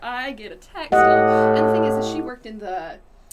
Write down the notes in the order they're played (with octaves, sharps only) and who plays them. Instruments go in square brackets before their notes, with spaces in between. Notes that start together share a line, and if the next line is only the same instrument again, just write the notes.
[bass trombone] A2 [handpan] G4 D#5 F#5